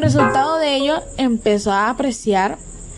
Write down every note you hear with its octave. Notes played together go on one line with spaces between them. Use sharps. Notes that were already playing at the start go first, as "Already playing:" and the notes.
G#2 B2
F#4 G#4 C5 B5 E6 F6
C#5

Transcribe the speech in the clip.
resultado de ello, empezó a apreciar